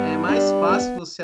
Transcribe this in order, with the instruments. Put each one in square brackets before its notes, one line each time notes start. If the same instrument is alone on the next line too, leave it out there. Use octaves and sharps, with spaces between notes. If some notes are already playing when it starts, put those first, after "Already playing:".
Already playing: [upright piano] G2 B3
[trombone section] G3 [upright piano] D4
[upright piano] B3